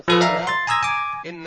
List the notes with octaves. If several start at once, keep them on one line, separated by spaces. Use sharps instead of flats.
F3 A4 B4
D5 E5 F5 A#5
C6 A6
G#5 A#5 D#6 E6 G#6 A#6
G#5 D6